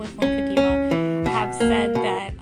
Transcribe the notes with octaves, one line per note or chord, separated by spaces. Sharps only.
C#4
C#4
E3
B2
A#3
B2